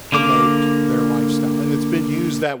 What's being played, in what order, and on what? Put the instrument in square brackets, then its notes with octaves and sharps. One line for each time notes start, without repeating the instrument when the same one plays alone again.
[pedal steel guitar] D3 A#3 D6